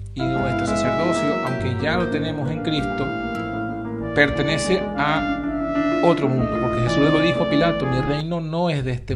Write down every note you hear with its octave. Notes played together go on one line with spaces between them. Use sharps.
E4 F5
G#3
E4
G#3 E5
G#3
E4
A#3
F#3
F#3
F#3
A#3
A#3
D4
A#2
A#3
D4 F5
D4
A#2
A2
A#3
F3
A2
A2
A#3
E3 D5
C#3
E2
G#3
G#3
G#3
D4 F5
D4
D4
D4 E5
D4
D4
F4
F4
A3
A3 D#5
F4
F4
E3 D5
C4
E3
A3 D5
E3
E3
F3 G#4
D3